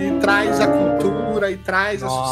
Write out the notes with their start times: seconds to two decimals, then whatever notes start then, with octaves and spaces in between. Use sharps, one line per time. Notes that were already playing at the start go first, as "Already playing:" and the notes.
Already playing: C#4
0.10 E4
0.28 E4
0.46 C#3
0.62 D4
0.81 A#3
0.99 D3
1.16 A#3